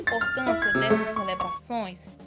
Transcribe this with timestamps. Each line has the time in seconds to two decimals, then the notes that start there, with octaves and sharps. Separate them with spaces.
0.07 A6
0.21 F6
0.47 E4
0.62 G#6
0.75 C3
0.90 A3
1.16 C#6
1.40 C#6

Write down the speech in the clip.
importância dessas celebrações